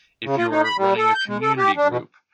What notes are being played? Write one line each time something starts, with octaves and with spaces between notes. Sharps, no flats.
C#3
F4
D#4
B5
G3
A4
G6
G#3
A4
G4
D4
B2